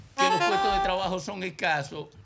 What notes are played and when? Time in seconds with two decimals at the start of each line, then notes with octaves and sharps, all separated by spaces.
0.19 C#4
0.29 A4
0.40 F4
0.51 G4